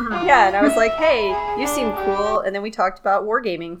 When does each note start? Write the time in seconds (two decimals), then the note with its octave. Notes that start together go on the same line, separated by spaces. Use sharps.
0.11 F4
0.66 E5
1.00 B5
1.29 G#4
1.63 D4
1.96 G4